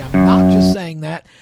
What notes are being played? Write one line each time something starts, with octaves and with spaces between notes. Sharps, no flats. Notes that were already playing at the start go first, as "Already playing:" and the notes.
F#2